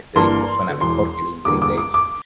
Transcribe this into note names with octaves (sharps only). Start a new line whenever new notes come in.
G1 G2 E3 A#3 D4 C6
E1 E2 E3 C6
E1 E2 D3 G3 A#3 D6
D6
D6
D6